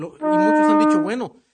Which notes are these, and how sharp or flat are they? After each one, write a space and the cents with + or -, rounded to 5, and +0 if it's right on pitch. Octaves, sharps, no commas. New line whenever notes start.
D#4 -35